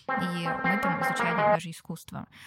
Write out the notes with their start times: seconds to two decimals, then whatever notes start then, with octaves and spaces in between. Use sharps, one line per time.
0.09 C4
0.45 C4
0.64 C4
0.83 C#4
1.01 C4
1.19 A#3
1.38 G#3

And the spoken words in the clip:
и мы там изучали даже искусство.